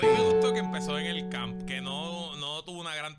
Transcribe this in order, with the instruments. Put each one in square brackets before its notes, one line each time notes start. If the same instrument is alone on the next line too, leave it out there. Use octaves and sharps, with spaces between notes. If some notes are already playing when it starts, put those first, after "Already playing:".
[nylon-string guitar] F#3 A4